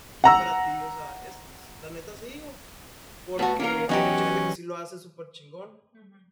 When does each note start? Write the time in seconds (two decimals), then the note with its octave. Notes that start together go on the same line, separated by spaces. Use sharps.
0.24 F#5 A#5 E6
3.39 A2 B3 F#4 B4 A5
3.59 A#3 C#4 A#4 F5
3.89 E3 F#3 B3 C#4 D#4 G4